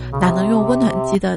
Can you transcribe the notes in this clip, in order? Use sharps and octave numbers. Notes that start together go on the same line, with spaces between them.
C#3
C3
C3